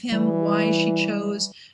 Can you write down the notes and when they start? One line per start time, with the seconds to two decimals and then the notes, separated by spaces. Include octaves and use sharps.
0.12 E3 G3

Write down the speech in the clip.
him, why she chose